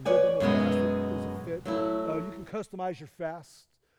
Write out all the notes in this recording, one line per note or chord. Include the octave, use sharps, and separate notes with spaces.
B4 C#5 D5 G#5
F#2 B2 G#3 B3
F#3 A3 E4